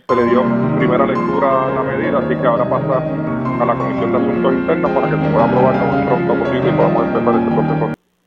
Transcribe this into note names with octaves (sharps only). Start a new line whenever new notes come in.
A#2 C6
G3 A#3
C3
D#3 G3
A#2 C#6
G#3 C4
F3 C6
C4 A#5
C#3 C5
G#3 C#4 A#4
A#2 C5
F3 G#3 C#4 C#5
D#3 C#5
G3 C#4 C#5
C3 D#5
D#3 G#3 C#5
D#3 D#5
C#4
A#3
C3 C#6
F3 C4 C6
C3 C#6
G3 C4 C#6
A#2 F5
G#3 C#4
F3
C4
F3
G#3 C4 G5
D#3
G3 A#3 C#4
C3 G#5
G3 C#4 G5
C#3 F5
G#3 C#4 F5
F3
G#3 C#4
C3 C#5
D#3 G3 C4 F5
F3 D#5
A#3 C#4 G5
A#2 G5
G3 C#4 G#5
D#3 G5
A#3 C#4 G5